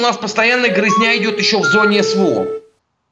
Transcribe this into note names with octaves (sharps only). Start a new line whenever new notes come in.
B4
C#5
C#6
G#4
F6
A4